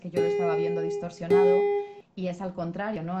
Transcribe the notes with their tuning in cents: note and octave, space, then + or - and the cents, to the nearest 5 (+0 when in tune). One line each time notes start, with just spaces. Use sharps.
G#4 -30
G#4 -35